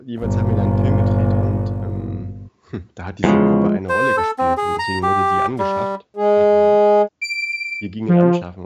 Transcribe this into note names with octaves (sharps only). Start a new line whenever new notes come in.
G1 A#2
E2 A#2 C#3 F3 G#3
C5
A4
C4
G#4
A#5
G4
G3
G#3 G#4
D7
F3